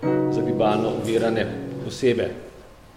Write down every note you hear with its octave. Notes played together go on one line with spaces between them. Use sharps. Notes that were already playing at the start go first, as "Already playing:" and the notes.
A#2 C#3 F#3 D#4 F#4 B4